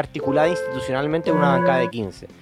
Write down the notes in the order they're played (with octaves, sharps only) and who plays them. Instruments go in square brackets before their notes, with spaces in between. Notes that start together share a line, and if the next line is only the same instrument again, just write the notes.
[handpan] A4 C5
[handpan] F3 B4 [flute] C#5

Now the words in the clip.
articulada institucionalmente con una bancada de 15.